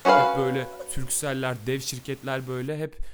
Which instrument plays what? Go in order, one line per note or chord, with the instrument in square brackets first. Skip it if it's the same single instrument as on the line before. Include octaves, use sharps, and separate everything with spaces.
[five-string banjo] C#4 F#4 G#4 B4 F5